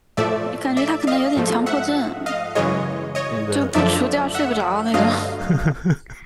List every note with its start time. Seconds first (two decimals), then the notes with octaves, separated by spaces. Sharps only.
0.17 A2 F3 A3 D5 E5
0.77 D5 E5
1.07 D#5 F5
1.37 G#2 F3 A3
1.66 E5 F#5
2.26 D#5 F5
2.55 F#2 C#3 E3 G#3 C#5 D#5
3.15 C#5 D#5
3.74 F#2 D3 F3 A3 D5 E5
4.34 E5 F#5
4.94 G2 D3 F#3 A3 D#5 F5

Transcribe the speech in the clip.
你感觉他可能有点强迫症，那个就不除掉睡不着那种。